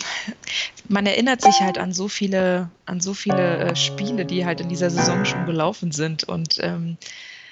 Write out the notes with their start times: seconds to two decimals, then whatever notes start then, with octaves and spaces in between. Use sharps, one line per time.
1.43 F4 G5
3.29 C#3 C#5 D5 F#5
4.97 B1 B4 G5